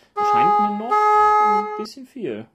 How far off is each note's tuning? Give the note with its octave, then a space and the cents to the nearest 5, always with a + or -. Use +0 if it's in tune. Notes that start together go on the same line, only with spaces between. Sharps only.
G#4 +0
G#4 +30